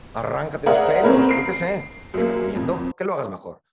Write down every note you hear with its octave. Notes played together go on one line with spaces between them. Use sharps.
G#4 A#4 C5 D5 E5 F#5
C4 C#4 G#4 A#4 B4
C7 D7
F#2 A#3
F2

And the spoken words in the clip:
Arráncate los pelos, yo qué sé. Te recomiendo que lo hagas mejor.